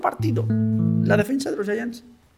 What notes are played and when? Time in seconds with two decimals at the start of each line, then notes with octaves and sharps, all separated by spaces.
0.20 A2
0.50 A3
0.79 E3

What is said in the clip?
partido. La defensa de los Giants,